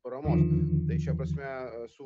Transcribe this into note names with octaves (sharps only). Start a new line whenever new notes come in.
E2 D3 D#3 F3